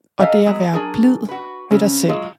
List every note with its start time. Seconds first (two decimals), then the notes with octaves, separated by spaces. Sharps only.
0.21 G4 A4 D#5 F5 G#5 A#5
0.46 F#3 G#3 B3
0.73 F#3 D4 G#4 A#4 G#5
1.29 F#4 B4
1.71 C#3 C4 C#4
2.09 F#3 G#3 F4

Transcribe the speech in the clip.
og det at være blid ved dig selv,